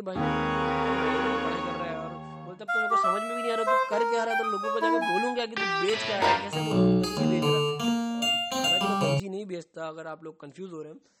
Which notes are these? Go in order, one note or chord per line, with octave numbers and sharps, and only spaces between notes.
D#2 C4 G#4 A#4 B4 C#5
F5
G4
E5
C5
A#4
G5
D#6
C#5
E4
G#5
G4
A3 B5
G2 G3 A#4 B4 F5
D#3
B1
G#4
D#2
D3
A#3
F5
C4
F5
G3
C#3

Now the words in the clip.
भाई तू होटल मैनेजमेंट की पढ़ाई कर रहा है और बोलते अब तो मेरे को समझ में भी नहीं आ रहा, तू कर क्या रहा है? तो लोगों को जाके बोलूँ क्या कि तू बेच क्या रहा है? कैसे बोलूँ कि तू गंजी बेच रहा है? और हालाँकि मैं गंजी नहीं बेचता, अगर आप लोग कन्फ्यूज़ हो रहे हैं,